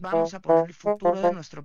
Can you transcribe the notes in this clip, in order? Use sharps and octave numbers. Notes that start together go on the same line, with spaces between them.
E3
E3
G#3
F3
F3